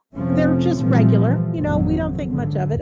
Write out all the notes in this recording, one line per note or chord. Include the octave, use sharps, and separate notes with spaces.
F2 C3 F3 A3 C4 C#4
A#2 E3 F3 G3 A3 C4
G#1 F2 A#2 C#3 F#3
G#2 D3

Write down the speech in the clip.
they're just regular. You know, we don't think much of it.